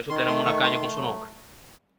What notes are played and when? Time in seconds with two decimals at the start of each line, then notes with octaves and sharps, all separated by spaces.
0.10 D#3 C6
0.27 A3 C6
0.46 D#3 C#6
0.63 A3 C6
0.80 A3
0.98 F#3